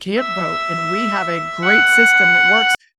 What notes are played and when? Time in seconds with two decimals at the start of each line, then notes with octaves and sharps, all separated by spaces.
0.18 E5
1.64 F#5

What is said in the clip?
can't vote. And we have a great system that works